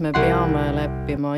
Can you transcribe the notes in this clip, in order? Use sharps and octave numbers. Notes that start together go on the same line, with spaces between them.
C2 F#5 C6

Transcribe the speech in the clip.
me peame leppima